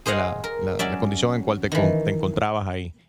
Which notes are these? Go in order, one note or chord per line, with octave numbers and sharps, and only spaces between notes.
G#4 C5 D#5 F5 F#5
A#4
F#3 C#4 D5 E5
D#3 E3